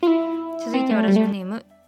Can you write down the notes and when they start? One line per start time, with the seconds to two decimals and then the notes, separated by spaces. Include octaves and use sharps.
0.03 F4
0.07 E4
0.74 C4
0.91 A3
1.08 G3
1.16 A3